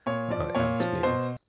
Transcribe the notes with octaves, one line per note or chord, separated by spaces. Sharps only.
A#2 C#5
F3 D5
A#2 C#5
F3
B2 C5